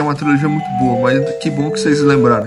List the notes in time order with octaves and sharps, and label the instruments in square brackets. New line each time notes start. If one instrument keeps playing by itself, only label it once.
[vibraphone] G5
G3
F#5
C5
A#4
E5
G3
A4
A4
A4
D#5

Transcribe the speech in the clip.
é uma trilogia muito boa. Mas que bom que vocês lembraram